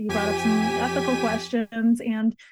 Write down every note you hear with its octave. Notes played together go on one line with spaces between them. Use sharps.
F2 G4 G#5 B6 D#7